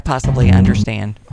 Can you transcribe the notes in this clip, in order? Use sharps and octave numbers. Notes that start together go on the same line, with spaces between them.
C3
F#2
G#2